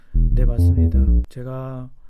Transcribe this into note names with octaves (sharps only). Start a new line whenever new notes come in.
E1
D1
F2
E2
C2
A#1